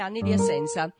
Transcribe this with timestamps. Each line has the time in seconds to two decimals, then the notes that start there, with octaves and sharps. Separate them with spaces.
0.21 G2
0.39 A#4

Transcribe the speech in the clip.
anni di assenza.